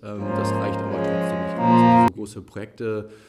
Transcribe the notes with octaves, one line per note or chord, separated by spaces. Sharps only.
G#2 F3 A#3 C#4
F3 G#3 C#4
A#2 F3 A#3